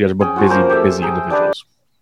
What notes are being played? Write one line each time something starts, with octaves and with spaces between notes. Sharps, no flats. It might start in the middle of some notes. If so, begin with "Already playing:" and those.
C#4 G#4 G5
F3 F4 F#4
A#3 C#4 A#4 C5
G4 A4 E5
G#4 G5 A#5
D4 G4 B4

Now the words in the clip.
you guys are both busy, busy individuals.